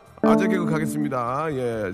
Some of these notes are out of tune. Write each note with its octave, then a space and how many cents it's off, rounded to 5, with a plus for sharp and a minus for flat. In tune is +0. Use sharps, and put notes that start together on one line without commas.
A3 +0 D4 +10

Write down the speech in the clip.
아재 개그 가겠습니다. 예.